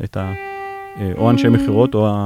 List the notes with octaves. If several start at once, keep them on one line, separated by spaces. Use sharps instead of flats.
G4
C#4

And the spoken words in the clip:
את ה אה, או אנשי מכירות, או